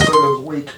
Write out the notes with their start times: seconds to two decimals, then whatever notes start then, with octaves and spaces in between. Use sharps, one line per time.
0.01 D#5
0.07 D#6
0.13 C6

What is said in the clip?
System is weak.